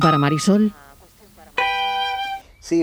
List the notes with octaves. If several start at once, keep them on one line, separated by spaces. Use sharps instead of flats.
D#6 E6
B4 G5